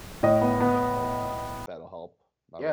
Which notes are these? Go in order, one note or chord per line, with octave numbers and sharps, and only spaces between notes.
A2 D#5
B3
B3